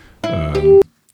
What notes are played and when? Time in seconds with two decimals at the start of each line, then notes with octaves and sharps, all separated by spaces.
0.24 E4
0.55 G4